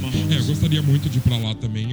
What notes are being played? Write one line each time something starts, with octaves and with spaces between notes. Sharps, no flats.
G2 D#3